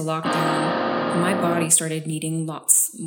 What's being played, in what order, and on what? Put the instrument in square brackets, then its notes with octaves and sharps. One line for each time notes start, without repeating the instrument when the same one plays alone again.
[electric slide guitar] A#2 C4 D#4 F4 A#4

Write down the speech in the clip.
lockdown, my body started needing lots,